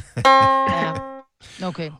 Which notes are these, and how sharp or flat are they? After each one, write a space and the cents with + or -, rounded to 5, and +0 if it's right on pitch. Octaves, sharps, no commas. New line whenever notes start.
C4 +40